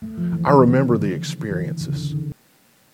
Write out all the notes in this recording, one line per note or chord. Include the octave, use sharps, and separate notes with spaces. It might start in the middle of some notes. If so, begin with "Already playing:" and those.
A3
F3
E3
E3
D3
C#3
D3
D#3
E3
D3
C#3
D3
D#3